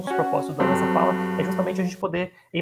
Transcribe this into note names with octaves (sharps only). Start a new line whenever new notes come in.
C#4 F#4
G2 F#3 C4 A4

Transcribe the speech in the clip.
dos propósitos da nossa fala é justamente a gente poder